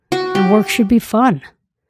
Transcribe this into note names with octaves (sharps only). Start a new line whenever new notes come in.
F#4
G4